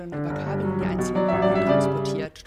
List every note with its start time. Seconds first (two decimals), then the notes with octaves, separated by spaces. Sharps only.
0.12 D3
0.30 G1
0.47 G2
0.64 F#3
0.81 B1
0.99 B2
1.15 F#3 D5
1.28 A1 E5
1.42 D5
1.50 G2
1.55 E5
1.67 C#3 D5
1.84 G3